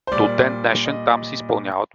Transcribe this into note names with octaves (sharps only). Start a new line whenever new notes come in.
C5
A#2 G3 D5
D#5